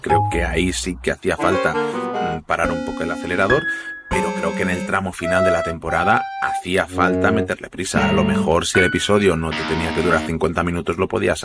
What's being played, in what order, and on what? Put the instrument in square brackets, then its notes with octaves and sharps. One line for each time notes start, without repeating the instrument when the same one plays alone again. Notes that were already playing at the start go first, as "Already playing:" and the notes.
[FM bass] G#2 [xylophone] G#5
[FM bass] B1
[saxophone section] D3 E4
C#4 G4 A#4 C5
D3 A#3 A#4
A#2 F#3 G3 B3
B2 G3 G#3 F#4 A#4 F#5
[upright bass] B3 [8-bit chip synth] C#4 [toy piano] C5
[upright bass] E4 [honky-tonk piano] G#6
[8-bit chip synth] F#3 C5 C#7 [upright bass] G3 [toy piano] G#4 A5 C6
[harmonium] E5
G5
F#2
[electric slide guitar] G#2 G3 A3 C#5 E5 A#5
[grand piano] F#6 C#7
[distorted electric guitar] D#2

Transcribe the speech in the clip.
Creo que ahí sí que hacía falta mm, parar un poco el acelerador, pero creo que en el tramo final de la temporada hacía falta meterle prisa. A lo mejor si el episodio no te tenía que durar 50 minutos lo podías